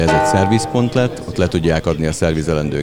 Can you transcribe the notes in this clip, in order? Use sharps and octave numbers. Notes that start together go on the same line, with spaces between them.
D#3 G4 B4 D#5 G5 A5